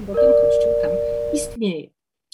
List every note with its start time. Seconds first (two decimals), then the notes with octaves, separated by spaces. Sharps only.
0.14 A#4 D5